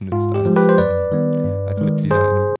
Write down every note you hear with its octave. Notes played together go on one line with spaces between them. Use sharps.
G#2 F4
G4
F3 G#3
G4 B4
C5
F2 B4 D5
D#3 G3 B3
G2
D#3 G#3
G2 G#4 C5